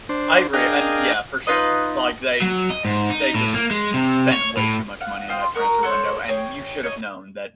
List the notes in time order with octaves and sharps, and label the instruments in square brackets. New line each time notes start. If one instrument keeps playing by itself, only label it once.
[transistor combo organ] D4 C5
D4 G#4 A#4 D#5 F5 G5
[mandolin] D#4 F4 B4 D#5
[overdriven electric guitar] F#3
D#5
G#2
D#4
A2
A#3
G#3
C3
C#5
A2
[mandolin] F5 F#5
F4 G4 C5 D#5
F#4 A#4 A#5 D#6
F#4 A4 C5 C#5
G#4 C#5 G5
C#5 D#5